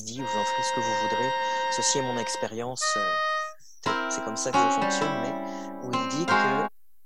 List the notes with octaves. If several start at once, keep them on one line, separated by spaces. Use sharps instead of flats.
C5 A#5
D#5
C4 E4 A#4
C4 C#4 F#4
G3
E4
C4
G#3 F#4 A#4 C5 F5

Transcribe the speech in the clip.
se dit vous en ferez ce que vous voudrez, ceci est mon expérience, c'est comme ça que je fonctionne, mais où il dit que